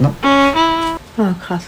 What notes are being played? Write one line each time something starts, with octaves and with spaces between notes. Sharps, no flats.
C#4
E4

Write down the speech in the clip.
Ne? Ah, krass.